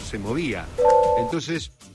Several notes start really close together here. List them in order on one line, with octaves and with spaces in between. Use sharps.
B4 D5 A5 C5